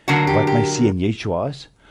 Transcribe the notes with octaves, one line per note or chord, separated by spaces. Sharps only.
D3 F#3 A#3 F#4
G4
G4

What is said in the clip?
wat my seun Yeshua is